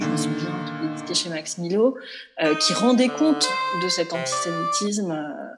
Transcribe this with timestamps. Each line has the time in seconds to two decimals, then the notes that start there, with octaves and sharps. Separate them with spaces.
0.01 A#2 D3 D#3
2.45 D#4
3.07 D3
3.44 C5
4.14 C3
4.32 D5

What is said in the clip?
je me souviens, qui était édité chez Max Milo, euh, qui rendait compte de cet antisémitisme,